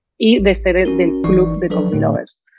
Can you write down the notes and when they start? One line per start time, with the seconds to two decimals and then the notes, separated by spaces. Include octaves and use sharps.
0.39 A1
0.85 C#4 F#4 A#4
1.24 G1 E3 D#4 D5 C#6
1.70 F3 F#3 D4 A4 B4 D5
1.93 A2 D3 A3